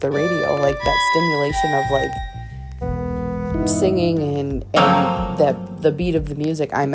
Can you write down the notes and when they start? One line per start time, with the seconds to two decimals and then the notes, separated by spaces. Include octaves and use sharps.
0.13 D5
0.81 B5 G#6
1.51 G5 A#6
2.82 E1 B3
3.54 D#4 E4
4.76 F3 F#3 A3 A#3 C4